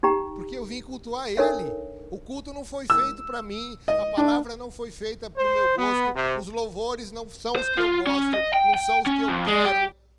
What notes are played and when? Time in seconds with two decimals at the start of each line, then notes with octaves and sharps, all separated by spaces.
0.03 D#4 G4 G5 A#5
1.37 D4 D#4 A4 A#4 C#5 E5
2.90 E6
3.88 D#5
4.17 D4
5.37 C5
5.78 B3
6.14 C3
7.56 C5
7.77 F4
8.07 C#4
8.34 D#5
8.54 G5
8.74 G5
9.07 C#4
9.28 F2
9.48 G#3
9.65 G4